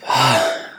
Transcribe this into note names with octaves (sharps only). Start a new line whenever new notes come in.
B5
E6
E5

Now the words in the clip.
ah,